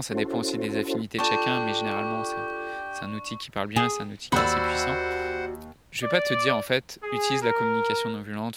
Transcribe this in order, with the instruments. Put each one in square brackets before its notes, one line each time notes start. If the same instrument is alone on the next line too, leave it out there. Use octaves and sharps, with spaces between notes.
[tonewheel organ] C#4 E4 F#4 A4 C5
[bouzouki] D4 A5 [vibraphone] F4 A4 [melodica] G4 G5 [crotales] C#6
[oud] G#4
[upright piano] D#2 [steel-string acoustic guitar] F#4 D5 [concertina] C5 F#5 [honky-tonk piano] B5 E6
[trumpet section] D5
G#4
A#4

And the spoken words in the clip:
Ça dépend aussi des affinités de chacun, mais généralement c'est un, outil qui parle bien, c'est un outil qui est assez puissant. Je vais pas te dire en fait utilise la communication non violente,